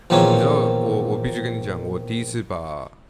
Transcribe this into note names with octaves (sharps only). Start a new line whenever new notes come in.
A#1 E2 D#3 F3 A#3 C#4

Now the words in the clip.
你知道，我我必须跟你讲，我第一次把